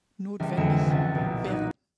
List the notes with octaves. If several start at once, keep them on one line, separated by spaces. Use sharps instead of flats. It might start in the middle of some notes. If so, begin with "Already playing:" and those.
C#2 E3 G3 F6
F2 D3 E3 G#3 C#7 E7
C2
C#2 F#5 A6
B1 A#2
D#4 F#6